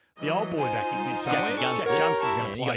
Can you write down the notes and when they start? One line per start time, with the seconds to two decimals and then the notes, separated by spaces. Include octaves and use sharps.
0.17 E3 F#3 D#5
0.58 D#4 F4 C5 G#5
1.25 D4 D#5 F#5
1.57 A4 G#5 C#6
1.86 G4 A#4 C#5 F#5 A#5
2.20 E4 A5 C#6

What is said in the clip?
the old boy back in there somewhere. Jackie Gunston. Jack Gunston's going to and play.